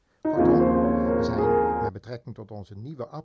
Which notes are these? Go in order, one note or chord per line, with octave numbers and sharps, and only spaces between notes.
D#4
D#2 C#3 F3 C4 F4
C5
C#5
A#4
G#4
A#4